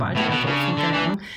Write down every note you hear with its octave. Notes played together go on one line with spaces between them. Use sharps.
A2 B3
B2
C#3 D4
D3
E3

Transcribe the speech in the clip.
Baldrian-Tropfen, keine Ahnung.